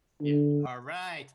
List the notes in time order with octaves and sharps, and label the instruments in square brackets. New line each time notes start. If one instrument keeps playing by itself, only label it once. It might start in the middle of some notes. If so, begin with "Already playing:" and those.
[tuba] D3